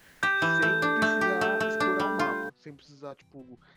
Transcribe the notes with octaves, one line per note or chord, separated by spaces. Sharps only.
G4 G6
E3
A3
D4
A3
G4
A3
A3
D4
G3
F4